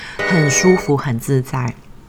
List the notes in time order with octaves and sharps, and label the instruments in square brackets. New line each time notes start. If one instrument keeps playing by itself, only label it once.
[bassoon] G2 [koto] G#3 B4 [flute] A#6 [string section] C#7